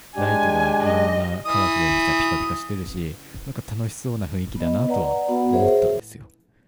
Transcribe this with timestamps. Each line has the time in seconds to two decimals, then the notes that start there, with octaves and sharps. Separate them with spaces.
0.16 G#3 D4 G4 G#5
0.83 D#5
1.46 E3 D#6
4.56 B3 D#5
4.88 B4 D5 F#5 A#5
5.28 B3 F#4 F#5
5.53 G#4 A#4 C5 C#5 E5